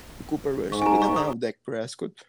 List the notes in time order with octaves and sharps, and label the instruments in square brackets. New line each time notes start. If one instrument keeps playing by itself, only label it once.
[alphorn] G#2 [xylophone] C#6
[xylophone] G#5
A#5
C#6
D#6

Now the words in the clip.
o Cooper Rush ele não é o Dak Prescott.